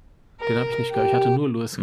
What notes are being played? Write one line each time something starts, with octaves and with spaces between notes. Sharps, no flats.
A#4
G4